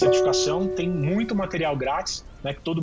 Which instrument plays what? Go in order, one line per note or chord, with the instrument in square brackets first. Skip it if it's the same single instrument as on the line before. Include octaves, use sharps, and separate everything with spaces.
[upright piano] F#4 D5